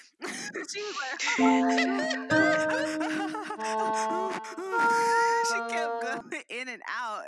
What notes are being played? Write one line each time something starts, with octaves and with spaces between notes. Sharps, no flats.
C4 A4 F5 A5
D#4
A3
A#4
A#3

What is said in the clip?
she was like, she kept going in and out.